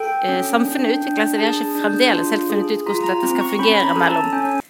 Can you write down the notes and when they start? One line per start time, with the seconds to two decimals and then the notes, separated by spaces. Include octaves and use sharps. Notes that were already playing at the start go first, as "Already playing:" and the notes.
Already playing: A4 G5
0.29 C#4
0.65 D4
1.02 D4
1.38 G#4 A5
1.75 D4
2.13 F4
2.50 G#4
2.86 F4 A#5
3.04 A#5
3.23 C4
3.41 C#6
3.59 C#4 B5
3.83 A#5
3.96 A4
4.08 A5
4.33 C#4 G#5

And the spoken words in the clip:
uh, Samfunnet utvikler seg. Vi har ikke fremdeles helt funnet ut hvordan dette skal fungere mellom